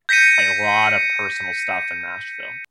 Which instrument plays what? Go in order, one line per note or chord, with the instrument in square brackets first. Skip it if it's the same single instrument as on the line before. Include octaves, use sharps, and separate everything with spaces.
[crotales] G6 A#6 B6 C#7 D#7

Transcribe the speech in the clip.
a lot of personal stuff in Nashville.